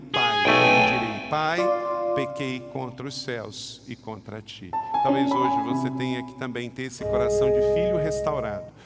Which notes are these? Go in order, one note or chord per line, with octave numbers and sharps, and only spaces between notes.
G#4
B1 A3 G5 G#5
F4 D5 F5 C6
A5
G#5
C#4
B5
G#5
C3
C2 G#2 G#4 D#5